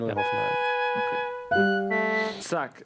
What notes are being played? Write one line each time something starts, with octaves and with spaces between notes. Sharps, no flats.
B4 G#5
G3 F5 F#6
A3 B6